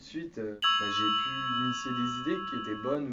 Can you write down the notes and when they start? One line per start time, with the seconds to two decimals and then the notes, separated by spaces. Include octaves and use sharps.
0.62 C#6 E6 G#6 F7 F#7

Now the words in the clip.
suite, euh, bah, j'ai pu initier des idées qui étaient bonnes